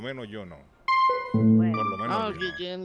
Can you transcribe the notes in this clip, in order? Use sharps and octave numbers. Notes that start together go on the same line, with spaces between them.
C6
B4
A2
D6
G#6